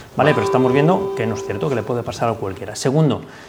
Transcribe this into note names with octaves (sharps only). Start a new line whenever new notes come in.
A2 G4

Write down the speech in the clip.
vale, Pero estamos viendo que no es cierto, que le puede pasar a cualquiera. Segundo,